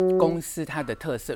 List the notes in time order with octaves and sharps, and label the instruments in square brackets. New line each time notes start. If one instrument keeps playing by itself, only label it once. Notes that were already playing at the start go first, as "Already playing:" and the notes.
Already playing: [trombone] F#3